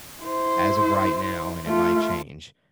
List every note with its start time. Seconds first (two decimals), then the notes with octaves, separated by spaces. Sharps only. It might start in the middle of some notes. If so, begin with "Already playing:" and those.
0.22 E4 C5
1.66 A3 F4